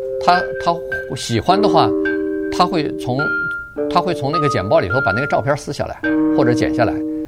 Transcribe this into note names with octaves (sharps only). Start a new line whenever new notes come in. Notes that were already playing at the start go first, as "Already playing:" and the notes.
Already playing: G4 C5
G6
G6
D#4 G4 D5
G6
F6
D4 A4 D5
D#6
F6
D#4 A#4 D5 G6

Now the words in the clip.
他他喜欢的话，他会从他会从那个简报里头把那个照片撕下来或者剪下来，